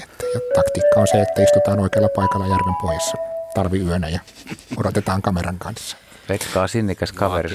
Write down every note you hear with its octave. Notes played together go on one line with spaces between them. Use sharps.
B4
C#5
D5
E5
F#5
E5
D5
C#5
B5
B5
G#5
E5
E5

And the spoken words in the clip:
Että, ja taktiikka on se, että istutaan oikealla paikalla järven pohjassa talviyönä ja odotetaan kameran kanssa. Pekka on sinnikäs kaveri.